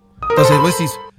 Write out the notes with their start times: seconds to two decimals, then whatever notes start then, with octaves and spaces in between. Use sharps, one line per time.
0.23 D#6
0.30 A#4
0.37 C5
0.45 A4
0.52 B5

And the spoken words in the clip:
Entonces, vos decís,